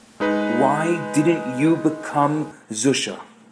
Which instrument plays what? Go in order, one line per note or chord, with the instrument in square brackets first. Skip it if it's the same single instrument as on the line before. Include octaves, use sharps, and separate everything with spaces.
[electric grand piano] G#3 D#4 B4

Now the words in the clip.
why didn't you become Zusha?